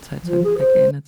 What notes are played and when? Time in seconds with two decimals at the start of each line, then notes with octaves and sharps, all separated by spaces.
0.24 F3
0.44 G#4
0.58 C5